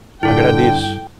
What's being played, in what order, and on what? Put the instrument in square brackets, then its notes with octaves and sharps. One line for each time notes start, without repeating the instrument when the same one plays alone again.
[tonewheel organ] G2 [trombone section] D3 [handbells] E4 A4 [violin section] G5